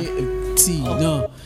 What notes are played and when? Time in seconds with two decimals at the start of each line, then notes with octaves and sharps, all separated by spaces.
0.05 G1 E4 F#4
0.69 A#1
0.86 F2 G#4 D#5